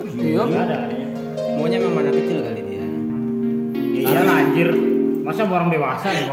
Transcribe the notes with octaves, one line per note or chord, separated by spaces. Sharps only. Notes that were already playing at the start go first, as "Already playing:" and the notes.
Already playing: D#3 G#4 C5
A#3 A#4 C#5
D#3 C5 D#5
A#3
D#3 C#5 F5
C5 D#5
A#3
A#4 C#5
D#3 G4 A#4
A#3 D#4 G4
C3
D#3 A#3
C3
D#3 A#3
C3 C#4 F4
D#3 A#3 D#4 G4
C3 F4 G#4
D#3 A#3 D#4 G4
D#3